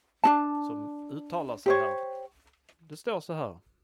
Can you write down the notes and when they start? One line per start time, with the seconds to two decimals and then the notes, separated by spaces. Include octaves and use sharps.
0.24 D4 D#4 A5
1.66 G4 C5 C#5